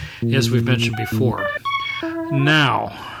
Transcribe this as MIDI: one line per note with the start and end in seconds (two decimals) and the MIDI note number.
0.22 0.89 46
0.93 1.11 78
1.12 1.31 45
1.38 1.57 74
1.65 2.00 85
2.03 2.38 64
2.39 2.51 65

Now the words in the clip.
as we've mentioned before. Now,